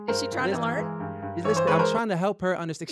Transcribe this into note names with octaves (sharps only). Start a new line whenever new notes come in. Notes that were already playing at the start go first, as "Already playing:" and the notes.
Already playing: G#3
G2 A#4 C5
G2
E3
G#3
G2
G2
E3 C#5
C5
G#3 B4 C#5
A#4 C5